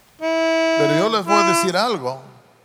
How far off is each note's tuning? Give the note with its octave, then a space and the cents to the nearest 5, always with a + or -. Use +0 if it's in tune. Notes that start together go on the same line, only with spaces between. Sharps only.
E4 -20
E4 +40